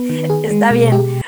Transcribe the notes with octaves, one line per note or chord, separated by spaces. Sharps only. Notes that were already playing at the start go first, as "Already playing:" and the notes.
Already playing: B3 B4
D#3
G#4
G#3
B2
G4